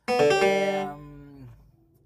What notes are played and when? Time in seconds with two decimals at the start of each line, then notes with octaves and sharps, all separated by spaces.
0.08 B3
0.19 D3
0.30 G4
0.42 G3